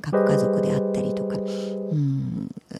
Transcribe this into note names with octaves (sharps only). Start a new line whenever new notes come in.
G3 G4 G#4 B4 C5 D#5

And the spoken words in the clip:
核家族であったりとか。うん